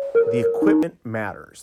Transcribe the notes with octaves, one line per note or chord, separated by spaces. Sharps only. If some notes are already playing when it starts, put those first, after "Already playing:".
Already playing: C#5
A#4
D#4